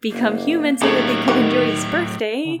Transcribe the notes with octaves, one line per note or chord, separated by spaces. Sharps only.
F#1 A#3
D#2 A2 C#3 F#3 A3
D#3 G3 C4 F#4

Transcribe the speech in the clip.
become human so that they could enjoy his birthday